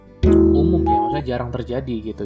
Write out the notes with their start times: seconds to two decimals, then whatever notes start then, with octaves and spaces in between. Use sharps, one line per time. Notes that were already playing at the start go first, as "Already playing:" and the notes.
0.23 D#2 G#3 E4 F#4
0.86 G#5